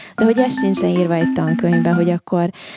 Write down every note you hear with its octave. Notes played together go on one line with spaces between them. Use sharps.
G#3
C4
C4
F4
D#4
C4
A#3
A#3
G#3